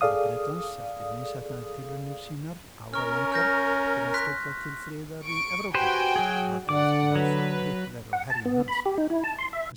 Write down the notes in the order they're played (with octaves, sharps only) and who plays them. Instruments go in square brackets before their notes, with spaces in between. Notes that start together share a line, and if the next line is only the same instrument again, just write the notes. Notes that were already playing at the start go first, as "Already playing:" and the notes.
[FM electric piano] G#4 A4 D5 F5 D#6
[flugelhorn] C#4 [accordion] A#4 [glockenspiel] C#6 F6
[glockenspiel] F6 G6 A#6
C6 F#6 B6
[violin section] C#6 D7
[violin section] F#4 G5 G#5 [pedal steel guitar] G4 B4 C5
[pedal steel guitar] F#3 G#4
[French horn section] D3 [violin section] D5 F#5 [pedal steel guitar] D6
[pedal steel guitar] F#3 [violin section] B4
[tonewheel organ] F#5
A5
B3
B5
G4
D#4
E4
A5
C6
E5